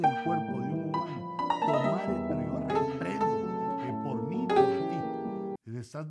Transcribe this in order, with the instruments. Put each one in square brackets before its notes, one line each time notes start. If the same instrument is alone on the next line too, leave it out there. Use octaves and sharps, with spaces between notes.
[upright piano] A#3 [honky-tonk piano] G5
[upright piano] A2
G3
E3
[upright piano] F4 [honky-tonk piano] B5
[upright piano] F3
[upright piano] D4 [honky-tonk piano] B5
[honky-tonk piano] A#5
[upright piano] A#3 [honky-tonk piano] A5
[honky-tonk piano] E5
D#5
[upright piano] G3 [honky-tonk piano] E5
[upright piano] E2
D#3
C3
[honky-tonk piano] G#4
[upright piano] C#3 [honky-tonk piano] A4
[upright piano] C#3
[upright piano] A3 [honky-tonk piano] A4
[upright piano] F#3
C#4
A2
A#3
F#3
[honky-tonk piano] G#4
[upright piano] C#4 [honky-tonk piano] G4
[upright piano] E3
A#3
G3